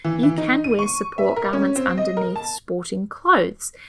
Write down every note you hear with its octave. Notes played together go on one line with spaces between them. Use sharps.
E3
E3
D#4
D#7
C#6
E5
A#4
C#4
C4
D#5
A#4
A5